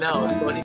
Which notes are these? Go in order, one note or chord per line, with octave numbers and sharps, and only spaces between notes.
A3 E4
D#4
B2